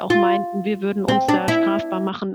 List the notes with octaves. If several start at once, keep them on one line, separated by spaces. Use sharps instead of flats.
F4
C4
D4
E4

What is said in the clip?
auch meinten, wir würden uns da strafbar machen